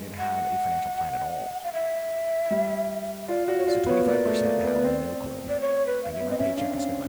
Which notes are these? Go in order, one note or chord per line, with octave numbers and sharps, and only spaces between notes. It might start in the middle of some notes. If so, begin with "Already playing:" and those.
Already playing: G#3
F#5
F5
E5
G3
F4 D5
F#4 D5
C#5
F4 D5
B3 C#5
A#3 D5
A3
A#3
B3
B3
C4
D5
C#5
B4
F5
E5
B3
C4 D#5
C#4 E5
D4 F5
C4
C#4 F5